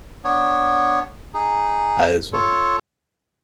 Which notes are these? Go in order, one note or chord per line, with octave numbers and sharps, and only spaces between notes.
B3 D4 C#5
D#4 G#4
F4 A4 C#5